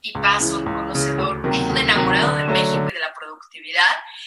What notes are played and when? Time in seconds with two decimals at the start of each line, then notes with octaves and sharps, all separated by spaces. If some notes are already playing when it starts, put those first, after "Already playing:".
0.15 C#2
0.40 C#3 E3
0.66 C#2
0.92 C#3 E3
1.18 D2
1.44 C3 D#3 F#3
1.70 D2
1.96 C3 D#3 F#3
2.22 D3
2.48 F#3 A3 C#4
2.74 D3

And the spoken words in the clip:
tipazo, un conocedor, un enamorado de México y de la productividad,